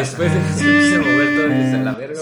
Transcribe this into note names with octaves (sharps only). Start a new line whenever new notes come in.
G2 D#3
D4
D4
C3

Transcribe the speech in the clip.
después de que se empieza a mover todo, dices a la verga.